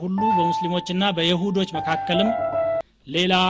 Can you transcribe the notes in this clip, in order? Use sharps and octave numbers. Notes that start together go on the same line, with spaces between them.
A5
G5
E5
F5
E5
E5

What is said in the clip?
ሁሉ በሙስሊሞችና በይሁዶች መካከልም ሌላ